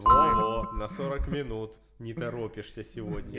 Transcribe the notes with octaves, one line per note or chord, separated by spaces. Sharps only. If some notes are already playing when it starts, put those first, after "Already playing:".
C6 E6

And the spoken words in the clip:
Во-во, на 40 минут не торопишься сегодня.